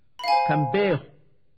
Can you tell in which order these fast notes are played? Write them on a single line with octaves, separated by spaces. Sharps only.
B5 F5 G#5 C5